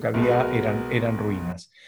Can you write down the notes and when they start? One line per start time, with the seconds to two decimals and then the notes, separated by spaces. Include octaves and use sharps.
0.14 B1 B2 G#3 A#4
0.22 B4
0.30 F#4 A#4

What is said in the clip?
que había eran, eran ruinas.